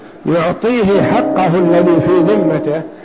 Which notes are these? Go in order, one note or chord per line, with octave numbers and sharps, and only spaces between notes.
G2 C#3 G3 B3 D#4
C3 F3 C#4 D#4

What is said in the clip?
يعطيه حقه الذي في ذمته